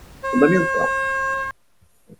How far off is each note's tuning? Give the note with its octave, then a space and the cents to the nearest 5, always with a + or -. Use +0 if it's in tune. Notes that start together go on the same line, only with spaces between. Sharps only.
C5 +45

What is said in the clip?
fundamental.